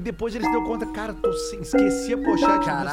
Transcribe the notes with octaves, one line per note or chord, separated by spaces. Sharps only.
D#4 F#5 A#5 D6
A#4
C#4 B4 F#5
D4 E4 F4
D4 C#5 G#5 A#5 B5 E6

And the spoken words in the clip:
depois ele se deu conta, cara, tô sem... esqueci a pochete no Caraca,